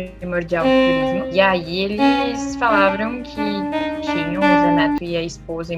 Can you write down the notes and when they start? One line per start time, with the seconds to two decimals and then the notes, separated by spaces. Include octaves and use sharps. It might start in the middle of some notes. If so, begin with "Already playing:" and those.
0.61 C4
1.99 C#4
2.69 D4
3.38 D4
3.72 D#4
4.07 D4
4.42 D4